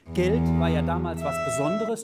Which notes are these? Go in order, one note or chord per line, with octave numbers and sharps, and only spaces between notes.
E2
E5